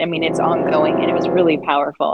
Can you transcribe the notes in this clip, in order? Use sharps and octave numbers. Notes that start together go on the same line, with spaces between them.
E2 C3 E3 F#3 G#3 F4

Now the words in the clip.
I mean, it's ongoing and it was really powerful.